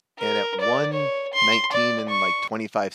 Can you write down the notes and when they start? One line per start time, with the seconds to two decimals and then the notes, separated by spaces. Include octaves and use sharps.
0.19 A#4
0.61 D5
0.93 C#5
1.33 C6
1.72 D5
2.09 C#6